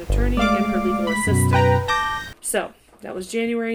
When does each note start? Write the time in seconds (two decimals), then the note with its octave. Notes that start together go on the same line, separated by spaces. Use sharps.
0.09 G1
0.37 G#3 A3 D5 F5 D6
1.07 B5 B6
1.27 F#2 B2
1.53 B4 G5 A#5
1.88 A5 D6 G6 A#6